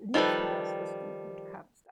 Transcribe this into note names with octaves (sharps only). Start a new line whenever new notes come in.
D#3 F3 G3 A4 B4